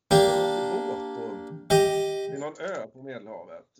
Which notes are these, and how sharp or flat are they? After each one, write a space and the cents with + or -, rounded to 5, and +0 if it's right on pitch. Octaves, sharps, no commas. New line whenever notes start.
A#3 +0 D4 -10 G4 +0
G4 +0 D#5 +5